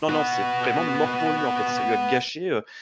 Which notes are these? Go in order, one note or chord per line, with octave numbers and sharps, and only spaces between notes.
B3 F#4